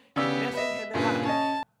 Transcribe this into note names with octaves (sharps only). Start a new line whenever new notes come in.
C#3 B3 G4 D5 E6
B4 D#5 E5
G2 A#2 C#3 G#4 B4
C#4 D#5 A5